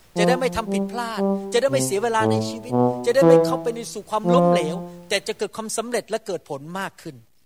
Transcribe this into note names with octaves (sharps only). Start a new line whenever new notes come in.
F3
G3
G3
C3
A2
B2
E3
F3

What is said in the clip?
จะได้ไม่ทำผิดพลาดจะได้ไม่เสียเวลาในชีวิตจะได้ไม่เข้าไปในสู่ความล้มเหลวแต่จะเกิดความสำเร็จและเกิดผลมากขึ้น